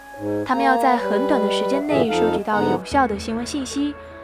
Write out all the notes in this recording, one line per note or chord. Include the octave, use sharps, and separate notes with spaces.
G#2
A#3 A#5
G3 B4
G2 A#2 D3 E3 G#4 E5
F2 F3 D#4 A4 F5
G#2 D3 B3 F#5 A#5